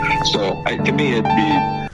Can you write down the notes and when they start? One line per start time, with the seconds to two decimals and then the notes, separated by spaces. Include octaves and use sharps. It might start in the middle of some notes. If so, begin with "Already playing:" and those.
Already playing: E1 E2 D3 B3 A5
0.10 A5
0.78 G2 D3 A3
1.25 G5
1.30 A5
1.51 A5
1.56 G5